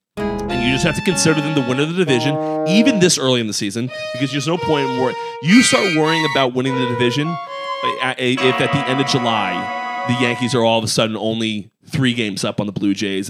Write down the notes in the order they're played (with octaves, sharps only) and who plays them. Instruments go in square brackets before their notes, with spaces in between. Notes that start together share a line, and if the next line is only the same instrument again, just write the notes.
[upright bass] D#1 C#2 [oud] G#3 E4 [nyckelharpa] G#4
[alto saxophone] F4 [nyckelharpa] A5
[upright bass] G3 [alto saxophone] C#4
[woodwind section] D#3
[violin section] D#5
A#4
D#6 F6 G6 B6 C#7 D7
A#5 C#6 B6
[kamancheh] A#4 B4
F5 C#6
C#5 C6
[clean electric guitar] A#3 B3 E4 [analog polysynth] C#5 C#6 D#6 [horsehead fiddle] F#5 [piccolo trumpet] B5